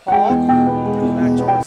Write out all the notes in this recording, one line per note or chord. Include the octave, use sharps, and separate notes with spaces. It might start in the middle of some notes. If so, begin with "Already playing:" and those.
F#5
G#3 G5
E2
B2 G5
B3
G#3
E2
B2
B3
G5